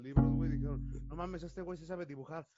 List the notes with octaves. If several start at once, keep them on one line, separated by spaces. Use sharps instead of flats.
G1 C3 A#3 C#4